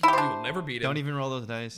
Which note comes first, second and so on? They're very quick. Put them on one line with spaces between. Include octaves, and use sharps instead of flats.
E4 G4 C5 D4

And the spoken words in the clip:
you'll never beat him. don't even roll those dice.